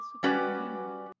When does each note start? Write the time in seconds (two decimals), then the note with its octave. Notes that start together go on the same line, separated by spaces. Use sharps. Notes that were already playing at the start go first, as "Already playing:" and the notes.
Already playing: D6
0.23 G3 C#4 F#4 B4 D5